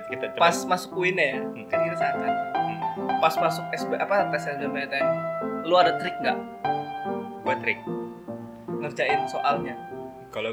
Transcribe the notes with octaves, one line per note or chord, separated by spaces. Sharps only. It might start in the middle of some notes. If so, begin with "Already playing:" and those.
Already playing: E5
C3
G3 C4
E3
A3 C4
E3 E5
F5
A3 C4
F5
E3 G5
A5
G3 C4
G5
E3 F5
G3 C4
E3 F5
A3 C4
E3 E5
A3 C4
D3 F5
G3 A#3
D3 G5
G3 A#3
A#2 A5
F3 A#3
A#2
F3 A#3
C3 G5
F3 A#3
C3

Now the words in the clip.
kita coba. Pas masuk UIN ya, Hmm. kan kita seangkatan. Hmm. Pas masuk SB apa tes SBMPTN, lu ada trik nggak Gua trik. ngerjain soalnya? Kalau